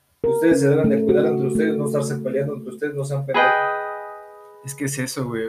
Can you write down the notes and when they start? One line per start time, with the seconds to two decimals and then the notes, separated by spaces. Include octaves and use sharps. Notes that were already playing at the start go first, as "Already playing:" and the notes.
0.24 A#4
0.52 C#4
0.84 A3
1.09 F#4
1.55 A3
3.34 G#4 B4 D#5 G5